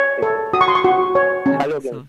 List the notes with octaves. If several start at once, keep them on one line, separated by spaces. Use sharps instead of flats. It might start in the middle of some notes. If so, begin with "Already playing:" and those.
Already playing: C#5
A4
F#4 D#6
C#6
C6
C#6
F#4
C#5
C#4